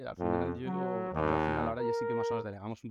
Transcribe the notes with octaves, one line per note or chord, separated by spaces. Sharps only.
F2
F#3
D#2
A#4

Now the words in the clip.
¿eh? Al final, yo, yo al final ahora ya sí que más o menos delegamos un